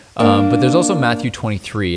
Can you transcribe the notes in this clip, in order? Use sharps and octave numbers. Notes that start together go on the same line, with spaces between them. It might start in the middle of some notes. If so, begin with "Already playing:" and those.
A#3 D4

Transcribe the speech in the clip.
Um, but there's also Matthew 23.